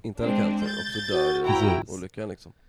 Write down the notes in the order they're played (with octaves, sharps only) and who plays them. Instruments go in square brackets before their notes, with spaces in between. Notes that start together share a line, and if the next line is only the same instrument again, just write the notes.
[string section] G#3 C4 D4
G6 A6
[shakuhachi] F#4
[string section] E4 G5 A#5